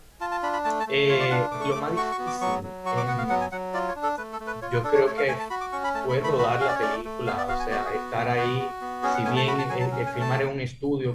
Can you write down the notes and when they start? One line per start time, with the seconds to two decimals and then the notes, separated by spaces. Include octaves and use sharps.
0.21 F4 A5
0.32 A5
0.43 D4 B5
0.53 B5
0.65 A3 A5
0.80 A5
0.87 A3
1.09 F4 C#5
1.20 D5
1.30 D4 F#5
1.51 A3 D6
1.61 C#6
1.71 D6
1.75 A3
1.97 F#4 C#6
2.12 C#6
2.19 B3
2.27 D6
2.41 F#3 C#6
2.63 F#3
2.85 F#4 C#6
2.97 D6
3.07 B3 F#5
3.18 F5
3.29 F#3 F#5
3.41 G#5
3.52 F#3 F#5
3.74 F4 D5
3.88 C#5
3.96 D4
4.03 A4
4.17 A3 B4
4.33 A4
4.40 A3
4.47 B4
4.62 F4 C#5
4.73 B4
4.84 D4 A4
4.95 C#5
5.06 A3 C#5
5.17 F5
5.28 A3 G#5
5.39 A5
5.50 F#4 B5
5.61 D6
5.72 C#4 C#6
5.84 B5
5.94 A3 A5
6.09 B5
6.16 A3
6.24 B5
6.38 F#4 B5
6.60 C#4 F5
6.68 D5
6.75 C#5
6.82 A3 D5
7.05 A3
7.27 B3 F5
7.38 D5
7.49 F#4 F5
7.60 G#5
7.71 F#4 D5
7.85 G#4
7.93 B3
8.15 B3
8.38 F#4
8.60 F#4
8.81 B3
9.03 C#4 G#4
9.15 F#5
9.25 A3 G#5
9.36 A5
9.47 F#4 B5
9.58 A5
9.69 F#3 G#5
9.80 A5
9.92 C#4
10.06 G#5
10.14 A3
10.21 A5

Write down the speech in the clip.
Eh, lo más difícil, eh, yo creo que fue rodar la película, o sea, estar ahí, si bien eh, filmar en un estudio